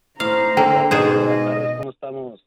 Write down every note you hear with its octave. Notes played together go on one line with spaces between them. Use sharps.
A2 C5 F5 A#5
D3 A#3 A4 G5
G#2 B2 G#3 G#4 C5
D#5